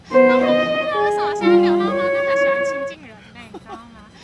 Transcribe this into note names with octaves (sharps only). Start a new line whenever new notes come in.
B3 C5
D#5
G#4
G3 F4
C#5